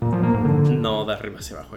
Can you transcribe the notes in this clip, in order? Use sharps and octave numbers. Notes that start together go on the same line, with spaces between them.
A#2
F3
A#3
G#2
D3